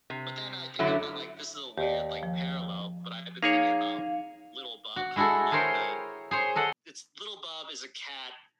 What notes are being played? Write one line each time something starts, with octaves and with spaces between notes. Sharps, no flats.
C3
F#2 D3 F#3 A3 E4
D#2 G4 D5
F3
A#3 D#4 G#4 C#5 F5
F#4
G#3 E4 F#4 G#4 A4
G#4 A#4 C5 C#5 G5
G#4 C5 C#5
A4 D#5 F#5